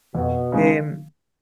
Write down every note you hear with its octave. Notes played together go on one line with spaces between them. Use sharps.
F2 B2
C#3 F3 G#3 D#4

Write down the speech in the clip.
em,